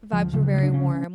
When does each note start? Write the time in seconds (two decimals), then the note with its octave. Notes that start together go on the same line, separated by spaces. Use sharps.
0.13 D2 F3
0.33 C#3 F3
0.43 F#3
0.53 D2 G#3
0.63 D4
0.73 C#3 C#4